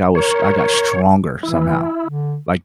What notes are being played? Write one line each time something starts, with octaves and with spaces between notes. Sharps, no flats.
A#4 C#5
E3 E4
D3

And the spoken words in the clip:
I was I got stronger somehow. Like